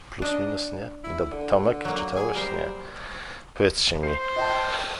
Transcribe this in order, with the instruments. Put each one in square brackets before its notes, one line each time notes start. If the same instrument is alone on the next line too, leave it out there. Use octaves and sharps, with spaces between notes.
[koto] D4 D#5
[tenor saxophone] E4
D3
[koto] F#3 A#3
[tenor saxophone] G#4 [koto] G#5
[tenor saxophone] G3 [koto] A#4 C5
[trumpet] C5 [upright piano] C7
[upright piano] D#5 G5 A5